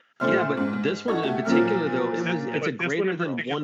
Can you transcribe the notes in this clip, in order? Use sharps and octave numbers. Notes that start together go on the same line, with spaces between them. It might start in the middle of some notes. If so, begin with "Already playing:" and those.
A#2 A3 C5 E5 F6
G#2
D#4 F#4 A4 C#6 G#6
A3 F#4 G4 A4 E5
A#2 F3 F#3 A#3 F6